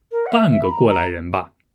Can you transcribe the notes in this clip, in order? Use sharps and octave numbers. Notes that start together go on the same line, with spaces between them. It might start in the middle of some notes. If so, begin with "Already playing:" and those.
A#4
F#5
E5
E5
B5
A#5
A#5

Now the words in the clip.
半个过来人吧。